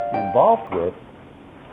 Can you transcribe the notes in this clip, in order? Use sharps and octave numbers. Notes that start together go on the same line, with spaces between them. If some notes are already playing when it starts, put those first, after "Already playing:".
Already playing: D5 F5
G5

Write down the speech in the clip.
involved with